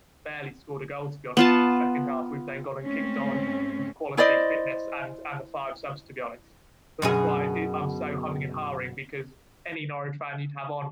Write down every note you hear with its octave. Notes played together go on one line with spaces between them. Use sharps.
B3 F4 A5
G#2 A3 C4 C#4
E4 C5 D5 D#5
F#2 B2 G#4